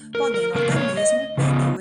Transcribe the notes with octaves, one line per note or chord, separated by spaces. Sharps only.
A#4
A#4
C#3 F3 A#3 A#4
B4
C#5
D#5
C#3 F3 B3 D#4